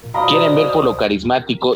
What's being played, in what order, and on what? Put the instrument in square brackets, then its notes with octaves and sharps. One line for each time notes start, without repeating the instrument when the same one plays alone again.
[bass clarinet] B2 [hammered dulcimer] C5 D5 D#5 [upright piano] F5 A#5 B5 [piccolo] D#6